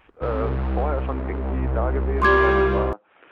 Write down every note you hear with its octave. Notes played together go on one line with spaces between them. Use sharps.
C2
G3 F4 C6 D6 G#6